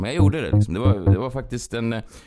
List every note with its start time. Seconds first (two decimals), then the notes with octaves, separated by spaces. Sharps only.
0.19 G2
0.53 G#2
0.85 G2
1.07 G2